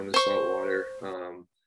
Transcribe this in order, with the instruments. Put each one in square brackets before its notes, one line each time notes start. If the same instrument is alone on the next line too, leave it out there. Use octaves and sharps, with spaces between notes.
[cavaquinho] C5 C#6